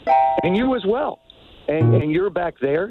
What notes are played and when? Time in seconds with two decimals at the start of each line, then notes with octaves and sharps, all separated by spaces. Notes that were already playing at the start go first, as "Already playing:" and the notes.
0.07 E5 G5 A#5
1.80 A#2 F#4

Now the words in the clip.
and you as well. And and you're back there.